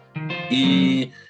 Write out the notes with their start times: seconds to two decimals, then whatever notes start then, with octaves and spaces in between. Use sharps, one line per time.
0.16 D#3
0.30 F4 C5
0.63 A#2 D3 F3 F#3 A#3